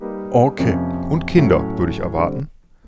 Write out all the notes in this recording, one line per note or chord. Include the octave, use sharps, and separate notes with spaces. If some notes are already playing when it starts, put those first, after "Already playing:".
Already playing: G3 A#3 D#4 G4 B4
F2 C3 F3 A#3 C#4
A2 F#3 A3 C#4
D3 G3 C4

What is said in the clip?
Okay. Und Kinder würde ich erwarten.